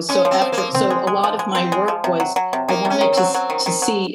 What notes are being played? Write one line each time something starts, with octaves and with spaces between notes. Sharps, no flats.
G#3 C#4
F3
C4
F3
A#3
F3
C4
G#3
G#3
F3
G#3
C4
G#3
F3
C3
F#3
F#3
C3
D#3 A#3
C3
C#4
D#3
F#3 C4
F#3
D#3
D#3
F#3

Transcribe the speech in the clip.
so after, so a lot of my work was I wanted to, to see